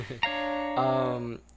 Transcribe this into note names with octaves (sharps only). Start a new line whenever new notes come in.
D4 C#5 F5 A#5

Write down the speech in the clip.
um,